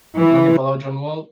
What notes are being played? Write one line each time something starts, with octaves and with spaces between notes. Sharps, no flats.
E3